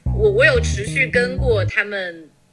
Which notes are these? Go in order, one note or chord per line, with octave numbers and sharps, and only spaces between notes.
B1
C3
D#2
B2
D#3
F#3
B1
G#2